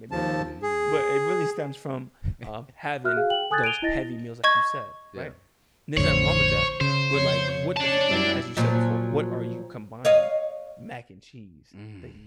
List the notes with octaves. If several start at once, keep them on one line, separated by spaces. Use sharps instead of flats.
D#2 F3 A5
G#4
F#4 E5 F6 F#6
G#4 F5
G5 F#7
A4 G#5 D#6 F#6 G#6 A6
D7 D#7 F7 G7
E4 D#5 A6 A#6
D#5 C#6 G#6
A1 F2 D3 C5 C#5
C#3 C5
F2 C#5
C#4 C#5 D5 A5
F#2 G3 E4
A#2 F3 F#3
C#5 D#5 F5